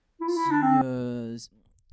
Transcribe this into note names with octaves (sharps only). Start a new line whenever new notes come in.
E4
F4
E4
D4
C4